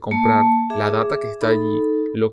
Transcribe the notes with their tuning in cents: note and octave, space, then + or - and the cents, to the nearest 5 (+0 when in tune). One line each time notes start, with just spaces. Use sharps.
A#3 +0 A5 +0
G#4 +0 E5 +5 D6 +0
D#4 +0 A4 -5 B5 +0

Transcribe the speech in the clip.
comprar, la data que está allí, lo